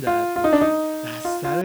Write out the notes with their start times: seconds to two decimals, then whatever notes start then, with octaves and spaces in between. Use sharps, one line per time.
0.07 F4
0.36 F4
0.44 D#4
0.53 D4
0.61 D#4
1.25 F4
1.45 F4